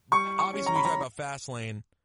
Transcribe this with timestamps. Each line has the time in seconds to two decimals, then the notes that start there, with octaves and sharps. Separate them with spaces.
0.12 G3 C#6
0.39 C#6
0.53 C#4
0.66 A#5
0.76 B5
0.85 A#5